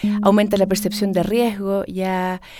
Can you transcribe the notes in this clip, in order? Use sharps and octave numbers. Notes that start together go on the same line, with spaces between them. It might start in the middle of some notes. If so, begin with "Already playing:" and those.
G#3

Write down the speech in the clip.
Aumenta la percepción de riesgo, ya